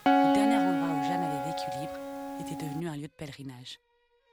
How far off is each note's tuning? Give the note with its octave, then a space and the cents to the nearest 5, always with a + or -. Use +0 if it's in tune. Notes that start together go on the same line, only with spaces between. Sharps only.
C#4 +0 F#5 +0